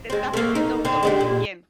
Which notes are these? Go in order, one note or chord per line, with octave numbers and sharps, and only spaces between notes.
G#3 C4
A3 A#3
D#4
D3 C4
G#3 D4 G4
A#2